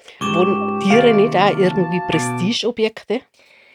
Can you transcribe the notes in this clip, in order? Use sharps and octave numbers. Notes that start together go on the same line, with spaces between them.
C#2 G#2 G4 C#6 D6 E7
D#2 C3 D5 F5
D2 F#4 A5
B2 D5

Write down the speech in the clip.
Waren Tiere nicht auch irgendwie Prestigeobjekte?